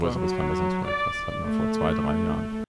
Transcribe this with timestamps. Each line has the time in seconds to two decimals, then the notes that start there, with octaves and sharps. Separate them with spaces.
0.13 F#3
0.87 D5
1.43 A3